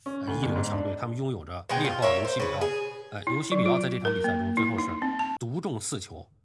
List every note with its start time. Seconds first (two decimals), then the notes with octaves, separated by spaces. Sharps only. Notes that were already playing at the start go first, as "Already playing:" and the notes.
0.06 C#4
0.27 D2
0.43 G1
0.56 G#2
0.73 D4
1.69 B2 G#3 G#4 G5
1.85 F4
2.02 A#3 C#5 E5
2.25 C5
2.40 C#3 B4
2.61 G#4
3.27 E4
3.52 F#3
3.66 F4
4.05 A#4
4.24 A#3
4.57 E4
4.78 D#4
5.02 C4
5.19 A5